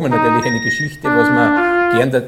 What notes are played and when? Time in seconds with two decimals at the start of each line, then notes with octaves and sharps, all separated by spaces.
0.11 D#4
0.42 A#6
1.05 D4
1.57 F4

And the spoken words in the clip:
man natürlich eine Geschichte, was man gern